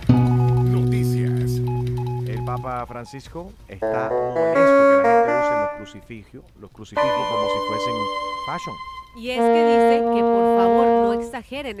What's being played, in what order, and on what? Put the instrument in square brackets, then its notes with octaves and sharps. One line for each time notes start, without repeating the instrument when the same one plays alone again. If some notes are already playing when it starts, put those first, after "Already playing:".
[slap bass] B2 B3
[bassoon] A2
B2
E3
C#4
A#3
D4
[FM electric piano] D4 B4 D5 [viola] C6
[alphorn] A#3
A#3